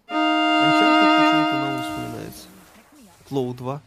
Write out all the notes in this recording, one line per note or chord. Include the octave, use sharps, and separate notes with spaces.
D#4 F5